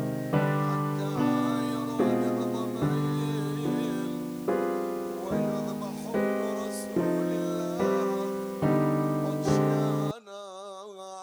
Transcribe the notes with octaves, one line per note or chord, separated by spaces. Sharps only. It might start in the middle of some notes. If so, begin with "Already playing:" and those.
Already playing: C3 D#3 G#3 C4
D3 G3 D4 G4 B4
B2 B3 D4
B2 G#3 C4 F4 G#4
D3 G3 B3 D4
F3 B3 D4
G3 C4 F4 G#4 B4
D#3 G#3 B3 D#4
G#3 C4 G4 B4
F3 C4 D#4
G3 C4 G4 B4
D3 G3 B3 D#4 G4
D3 G#3 C4 G4